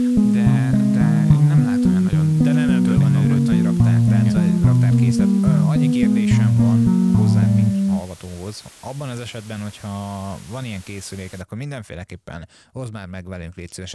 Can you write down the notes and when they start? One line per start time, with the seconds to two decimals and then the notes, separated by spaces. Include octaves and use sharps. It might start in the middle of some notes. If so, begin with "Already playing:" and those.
Already playing: B3
0.17 G#3
0.46 C3
0.73 G#3
1.01 D#3
1.30 D3
1.58 B3
1.85 F#3
2.13 D#3
2.40 B3
2.69 F#3
2.97 C#3
3.24 A#3
3.52 F3
3.79 A#2
4.08 G#3
4.36 F3
4.64 B2
4.91 A#3
5.19 G3
5.47 D#3
5.75 B3
6.03 G#3
6.31 A#2
6.59 A#3
6.86 F#3
7.14 A2
7.42 G3